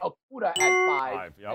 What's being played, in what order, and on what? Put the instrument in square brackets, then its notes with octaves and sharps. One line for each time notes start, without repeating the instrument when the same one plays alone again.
[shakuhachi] F#4 [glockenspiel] C7 F#7